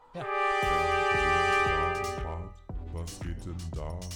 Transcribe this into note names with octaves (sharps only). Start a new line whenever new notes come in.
G4 G#4 D5